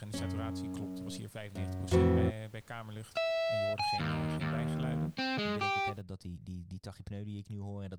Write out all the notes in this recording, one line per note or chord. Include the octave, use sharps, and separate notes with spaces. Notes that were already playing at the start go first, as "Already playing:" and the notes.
F#2 C#4
F#2
F2 A2 E3 F#4
E5
G#5
D#2
D#2
C4
G#3
G4